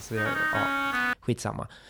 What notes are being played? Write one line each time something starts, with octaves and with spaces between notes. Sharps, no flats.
D#4
C#4
D#4
C#4
B3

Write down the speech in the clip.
Så jag, ja, skitsamma.